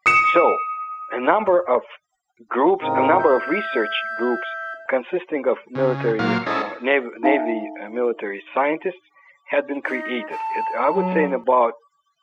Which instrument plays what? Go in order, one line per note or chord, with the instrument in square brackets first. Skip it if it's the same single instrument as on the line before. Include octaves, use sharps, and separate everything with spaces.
[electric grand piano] D#6 C#7 E7
[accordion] A2 C#3 C4 D#4 A#4 D#6
E5 G6
[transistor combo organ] C#3
A#2 F#3 A#3 F4 F5
C#4 E4 G#4 A4 D#5
[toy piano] D#4 A4 E5 F5 G#5 A5
[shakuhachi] D#4
A5
[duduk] F#3